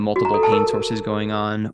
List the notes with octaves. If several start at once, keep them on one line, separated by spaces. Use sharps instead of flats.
F#4
A#5
A4
A5
A#4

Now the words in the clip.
multiple pain sources going on,